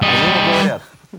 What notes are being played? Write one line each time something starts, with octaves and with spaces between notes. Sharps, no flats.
G3 D#5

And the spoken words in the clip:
они ему говорят,